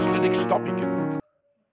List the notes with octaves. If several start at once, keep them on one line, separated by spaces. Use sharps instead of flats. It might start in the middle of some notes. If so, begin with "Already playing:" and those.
Already playing: A#2 F#3 D#4
F#4
F#3
A#2
A#2
F#3
C#4
D#3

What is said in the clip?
slet ikke stoppe igen.